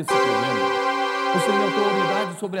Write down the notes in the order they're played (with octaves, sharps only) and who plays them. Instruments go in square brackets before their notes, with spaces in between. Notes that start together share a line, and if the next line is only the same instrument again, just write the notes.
[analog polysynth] C#4 G4 B4 C5 G5 C6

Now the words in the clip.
esse problema. Você tem autoridade sobre